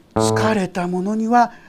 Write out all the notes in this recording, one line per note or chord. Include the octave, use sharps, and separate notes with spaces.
A2